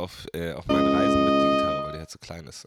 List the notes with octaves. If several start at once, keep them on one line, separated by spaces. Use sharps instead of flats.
C#2 D#5